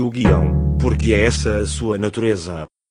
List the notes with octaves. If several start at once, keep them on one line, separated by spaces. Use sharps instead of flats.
D2 C#3 E3 F#3